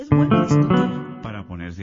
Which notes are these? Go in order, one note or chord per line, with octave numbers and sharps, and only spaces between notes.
D3
F3 A3
D3
F#3 B3